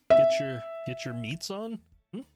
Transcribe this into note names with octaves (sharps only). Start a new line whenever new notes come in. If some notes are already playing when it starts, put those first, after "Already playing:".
E5